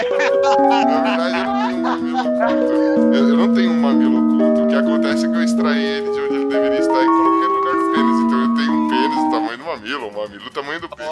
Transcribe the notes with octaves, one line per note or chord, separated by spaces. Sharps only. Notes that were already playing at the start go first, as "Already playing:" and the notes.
B4
G4 C#5
C#5
G4
G#5
C#4
G5
B3 E5
B3
B3
B3
E4
B3
B3 D#5
C#5
D#4
B4
D#4
C#5
A#3 B4
A#3
A#3
A#3
D#4
A#3
G4 D#5
A#3
E4
A#3
A#3
G#4
G#4
G#4
C#4
G#4 D#5
E4
A#5
E4
C#6
G4 C#6
C#6
G4
C#6
E4
C#6
A#3 B5
A#3
C#6
A#3
D#4 B5
B3 A#5
D#4 G5